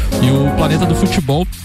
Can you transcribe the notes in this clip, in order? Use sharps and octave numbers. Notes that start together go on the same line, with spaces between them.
F#2 F3 G#3 C4 C#5
G#5
F#5
G#2 F#3 A#3 F4